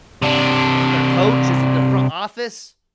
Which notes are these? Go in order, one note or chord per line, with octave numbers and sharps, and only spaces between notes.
C3 D4